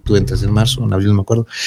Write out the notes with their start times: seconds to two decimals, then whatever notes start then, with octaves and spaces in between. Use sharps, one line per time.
0.06 C3
0.20 C3
0.34 A#2
0.48 C3